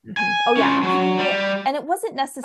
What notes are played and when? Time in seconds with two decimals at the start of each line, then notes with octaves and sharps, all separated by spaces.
0.17 G#5
0.57 C#4 F4
0.83 F#3
1.19 G3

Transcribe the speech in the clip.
Mm-hmm. Oh yeah, um, he and it wasn't necessary.